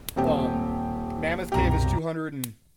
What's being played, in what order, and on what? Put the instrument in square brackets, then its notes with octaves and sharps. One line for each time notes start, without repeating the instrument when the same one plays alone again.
[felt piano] D#1 C4 G4
[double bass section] C2 F#2 B2 [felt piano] G4 A#5